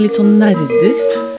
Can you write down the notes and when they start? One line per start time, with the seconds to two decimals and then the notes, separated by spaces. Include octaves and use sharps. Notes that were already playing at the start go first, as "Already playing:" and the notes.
Already playing: C#4
0.08 A#4
0.23 E4
0.39 C#5
0.54 A#3
0.70 A#4
0.85 E4
0.99 C#5
1.15 A#3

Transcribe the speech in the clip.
litt sånn nerder.